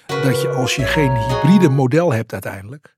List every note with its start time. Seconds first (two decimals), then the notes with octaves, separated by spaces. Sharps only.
0.09 C#3 F#4 A#4 B4
0.61 F4
0.79 A#1 C#5 E5
0.93 A#5
1.29 F#4 G#4 D#5
1.48 C#3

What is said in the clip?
dat je als je geen hybride model hebt uiteindelijk.